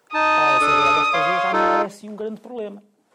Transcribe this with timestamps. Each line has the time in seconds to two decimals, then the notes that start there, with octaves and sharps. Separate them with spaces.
0.14 D#4 A5 D#6
0.61 D4 A4
1.13 C#5 F5 C6
1.53 D#4 F4 A4